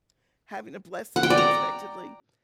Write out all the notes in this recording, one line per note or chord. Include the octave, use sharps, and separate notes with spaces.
F#5
G5
D5
A#5